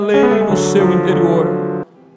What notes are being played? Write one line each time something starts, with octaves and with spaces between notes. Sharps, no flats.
C#4
B3
A3
G#3
D3 F#3
F3
D3 F#3